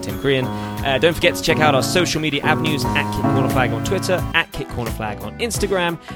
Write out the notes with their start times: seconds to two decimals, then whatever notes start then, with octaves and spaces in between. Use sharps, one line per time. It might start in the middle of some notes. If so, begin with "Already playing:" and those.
Already playing: F#2
0.42 G#2
1.22 F#2
1.49 G#2 B2
1.63 A2 C#3
2.43 G#2 B2
2.84 G#2
3.24 A2 C#3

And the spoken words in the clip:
Tim Crean. Uh, don't forget to check out our social media avenues at Kick Corner Flag on Twitter, at Kick Corner Flag on Instagram,